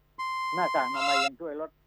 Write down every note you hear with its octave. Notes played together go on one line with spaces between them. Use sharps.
C6
F5 E6